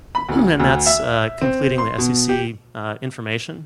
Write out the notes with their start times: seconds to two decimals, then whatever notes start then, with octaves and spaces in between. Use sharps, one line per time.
0.15 B5
0.29 D2
0.60 D2
0.86 E5
1.41 C4
1.78 C6
1.98 B2
2.29 G4